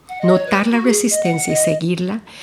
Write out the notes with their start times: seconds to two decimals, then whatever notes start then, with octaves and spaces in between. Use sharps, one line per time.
0.09 F#5
0.21 D#5
0.34 C#5
0.46 B4
0.72 F#4
0.86 G#4
1.11 D#5
1.23 F#5
1.36 F#5
1.48 D#5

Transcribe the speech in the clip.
notar la resistencia y seguirla